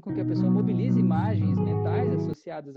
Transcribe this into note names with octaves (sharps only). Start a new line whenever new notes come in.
B2 D#4
F#3 B3
B2
F#3 B3
G#2
D#3 F#3 B3
G#4
G#2 F#4
D#3 F#3 B3 G#4
E4